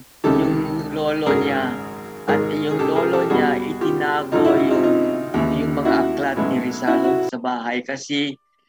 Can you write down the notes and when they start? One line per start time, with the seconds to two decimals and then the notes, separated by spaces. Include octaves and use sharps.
0.24 C#2 C3 D#3 G4 A4
1.26 G#1 F#2 C#3 F#3 G#4 A#4
2.28 G#1 G#2 D#3 G#4 A#4
2.71 G#4
2.79 G4 A4
2.96 G#4 A#4
3.13 G4 A4
3.30 E2 B2 G3 F#4 G#4
3.81 F4 G4
4.32 G#1 F#2 D3 D#4 F4
4.45 E4 F#4
4.70 D#4 F4
4.83 D#4 F4
5.34 D#2 C#3 E3
5.85 E4 F#4
6.36 B1 A2 E3 G#3
6.87 E4 F#4
7.04 E4 F#4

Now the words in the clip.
yung lolo niya at yung lolo niya itinago yung yung mga aklat ni Rizal sa bahay kasi